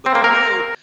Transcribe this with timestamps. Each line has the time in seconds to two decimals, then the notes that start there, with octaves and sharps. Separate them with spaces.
0.06 C4
0.15 A#3
0.24 A#4